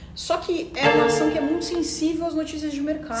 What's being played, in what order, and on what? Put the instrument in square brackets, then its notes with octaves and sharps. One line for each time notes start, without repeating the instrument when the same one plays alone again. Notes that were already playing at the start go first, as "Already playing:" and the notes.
[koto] A#3 A4 F5